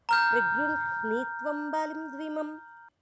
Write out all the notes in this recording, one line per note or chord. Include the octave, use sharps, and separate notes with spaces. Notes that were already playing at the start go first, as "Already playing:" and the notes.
A#5 F6 G6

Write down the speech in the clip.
प्रगृह्णीत्वं बलिं द्विमं